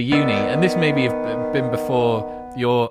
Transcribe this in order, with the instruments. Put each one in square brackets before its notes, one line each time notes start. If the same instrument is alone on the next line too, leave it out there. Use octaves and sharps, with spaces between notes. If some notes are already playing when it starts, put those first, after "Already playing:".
[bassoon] D#3 [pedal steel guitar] B3 D5 E6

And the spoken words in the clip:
uni, and this maybe have been before your